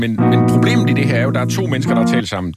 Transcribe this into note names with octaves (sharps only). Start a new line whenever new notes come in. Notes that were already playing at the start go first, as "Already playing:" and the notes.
A#2 F3 B3 D#4 F#4
F3 A#3 F4